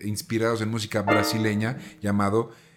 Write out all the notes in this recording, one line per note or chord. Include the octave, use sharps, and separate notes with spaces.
D#4 A4 D5 D#5 F5 A5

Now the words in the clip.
inspirados en música brasileña llamado